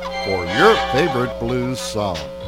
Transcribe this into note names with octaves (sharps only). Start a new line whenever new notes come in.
G4 C7
E4 G4 C#5 F#6 G#6 A6
C#6